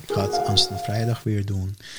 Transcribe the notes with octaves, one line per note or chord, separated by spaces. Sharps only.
G#4
F#4
F5
F5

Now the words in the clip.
Ik ga het aanstaande vrijdag weer doen